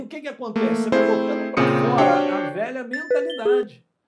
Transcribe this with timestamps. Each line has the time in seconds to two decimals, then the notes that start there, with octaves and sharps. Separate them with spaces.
0.56 A3 A#3
0.92 A3 C4 E4 G#4 C5
1.57 A#2 C#3 C4 D#6 C#7
1.98 D4 F#4 G4 C5 C#5 G5
2.93 A6
3.11 B4
3.30 G7
3.45 G#4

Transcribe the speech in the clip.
o que, que acontece? Você vai botando para fora a velha mentalidade.